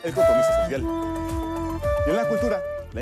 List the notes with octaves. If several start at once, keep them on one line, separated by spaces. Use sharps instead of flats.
E5
E4
D5